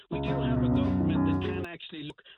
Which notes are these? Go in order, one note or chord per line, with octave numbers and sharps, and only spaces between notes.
C#2
C#2
B2
B2
F#2
F#3
D#3
F#2
F#4
G#3